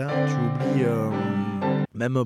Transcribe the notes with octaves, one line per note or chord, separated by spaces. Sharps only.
D3 C4 D5
D3 G3 C4
C3 G3 D4
D3 G3 C4 A5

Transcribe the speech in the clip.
Hein. Tu oublies même